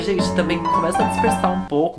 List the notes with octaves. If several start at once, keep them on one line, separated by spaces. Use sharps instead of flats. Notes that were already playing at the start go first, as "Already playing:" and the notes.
Already playing: A3
F#2
E3
B5
G3 C#6
G5
F#2 A5
A5
F#2 G5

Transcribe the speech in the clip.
gente, também começa a dispersar um pouco.